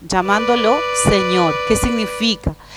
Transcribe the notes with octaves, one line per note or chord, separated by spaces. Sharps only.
B4 D5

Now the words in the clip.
Llamándolo Señor. ¿Qué significa?